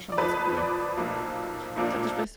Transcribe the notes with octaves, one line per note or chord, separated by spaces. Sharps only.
D5
F#1 F2 F3 B4
D5
B1 A#2 F3 A#3
B1 A#2 F3 A#3 D4